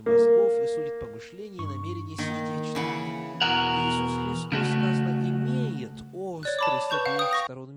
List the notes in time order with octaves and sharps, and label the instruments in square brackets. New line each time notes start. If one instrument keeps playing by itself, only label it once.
[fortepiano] A#3
[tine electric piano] G2 C#6
[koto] D#3 [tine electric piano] A#3
[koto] C#3 E3 F#5
[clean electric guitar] E2 B2 A#4 F#5
C#3 A3 F#4
[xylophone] C#5 D5 F#6
A5 B5 D6
B4 C#6 G6 F7
F5 F#5
G5 D#6
C#6 A#6 F7